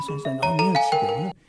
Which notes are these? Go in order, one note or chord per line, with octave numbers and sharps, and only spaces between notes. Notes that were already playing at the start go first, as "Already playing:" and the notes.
Already playing: B5
G#4
E5
C#5 A#5
A4 A#5
F5 G#5
A#4 G5
A#4